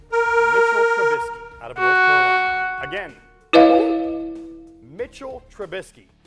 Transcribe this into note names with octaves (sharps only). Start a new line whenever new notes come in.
A#4
F#4
E4 B4 C#5 D#5 F5